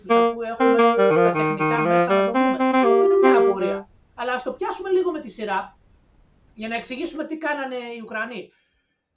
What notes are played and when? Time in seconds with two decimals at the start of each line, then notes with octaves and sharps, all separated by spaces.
0.10 A#3
0.60 C4 A#4
0.78 A#3
0.98 G3
1.10 D#3
1.16 F3
1.35 D#3
1.59 D#3
1.77 D#3
1.85 F3
2.10 G3
2.34 C4
2.59 C4
2.73 C4
2.83 A#3 G4
3.23 C4
3.34 A#3
3.59 G3